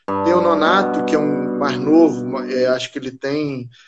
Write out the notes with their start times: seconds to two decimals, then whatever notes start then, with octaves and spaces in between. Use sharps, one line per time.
0.08 G2
0.66 B2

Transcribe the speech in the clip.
Tem o Nonato, que é um mais novo, é, acho que ele tem